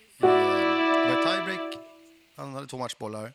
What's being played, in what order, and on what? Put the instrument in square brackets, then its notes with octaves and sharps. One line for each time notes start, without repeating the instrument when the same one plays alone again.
[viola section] E4 D5 [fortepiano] F#4